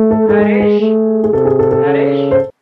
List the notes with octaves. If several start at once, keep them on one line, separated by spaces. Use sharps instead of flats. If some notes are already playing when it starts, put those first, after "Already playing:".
Already playing: A3
A4
G#3 A4
G#4
G#4
A3
G#4
C3 A4
G#4
A4
A4
C#3
C5